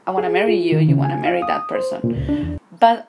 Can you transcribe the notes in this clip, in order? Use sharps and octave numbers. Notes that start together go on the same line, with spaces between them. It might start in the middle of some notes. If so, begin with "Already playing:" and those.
G#4
F4
D#3
C#3
G#5
F5
D#6
C5
A#2
C#2
D4
E2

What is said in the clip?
I want to marry you, you want to marry that person, but